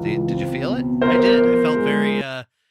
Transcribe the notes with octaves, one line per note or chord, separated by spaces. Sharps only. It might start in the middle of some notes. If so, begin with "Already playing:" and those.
Already playing: C#2 E3
C4
B2
B3 A#4 C5
F3
G#3